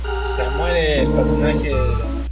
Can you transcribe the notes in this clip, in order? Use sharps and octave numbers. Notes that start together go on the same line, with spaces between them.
G4 G#4 F#5 A#5 F6
E3
A#2 D3 D#3 A3 C4 A#4
F2 G#2 A4 D6 E6
C#4 E4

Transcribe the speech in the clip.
se muere el personaje de